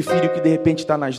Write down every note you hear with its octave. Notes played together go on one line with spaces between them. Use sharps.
F#4 C5 D#5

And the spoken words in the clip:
filho que de repente está nas